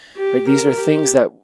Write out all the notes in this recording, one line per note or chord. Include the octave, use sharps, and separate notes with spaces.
G4
A#4
G4